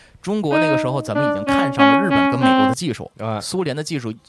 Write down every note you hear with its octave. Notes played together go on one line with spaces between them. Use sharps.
D#4
D4
C#4
C#4
C#4
C4